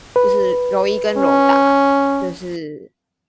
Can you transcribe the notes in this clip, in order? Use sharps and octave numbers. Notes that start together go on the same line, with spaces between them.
B4
C#4